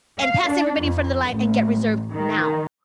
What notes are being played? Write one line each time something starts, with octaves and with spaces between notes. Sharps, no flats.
F5
D4
F2
A1
D#3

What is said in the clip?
and pass everybody in front of the line and get reserved now.